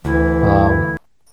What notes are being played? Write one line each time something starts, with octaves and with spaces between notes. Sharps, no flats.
D2 E3 E4